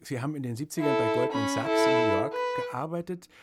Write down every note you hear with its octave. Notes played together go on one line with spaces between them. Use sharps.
E4 A4
C#4 B5
E4 A4
B4